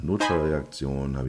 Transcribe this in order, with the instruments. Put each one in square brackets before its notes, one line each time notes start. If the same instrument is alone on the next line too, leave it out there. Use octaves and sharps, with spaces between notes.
[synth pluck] D#4 C5 D#5 G#5 B5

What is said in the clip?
Notfallreaktion, habe